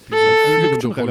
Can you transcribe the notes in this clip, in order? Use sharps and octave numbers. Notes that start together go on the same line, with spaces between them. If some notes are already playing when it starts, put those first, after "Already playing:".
A4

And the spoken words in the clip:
diese Also, er wirkt schon Rolle.